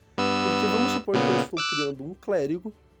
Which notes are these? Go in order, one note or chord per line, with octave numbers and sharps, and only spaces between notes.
G2 B3 E6
A#2 C#3 B3
D6 E6 F#6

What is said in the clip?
Porque vamos supor que eu estou criando um clérigo